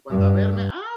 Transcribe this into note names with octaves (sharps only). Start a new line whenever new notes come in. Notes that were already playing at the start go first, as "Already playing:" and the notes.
G2